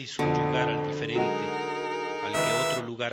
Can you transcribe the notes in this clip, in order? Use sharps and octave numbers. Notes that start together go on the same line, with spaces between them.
F2 B2 D3
F#3 G#3 D#4 F#4 G#4 A#4
C#2 D#3 B4 E5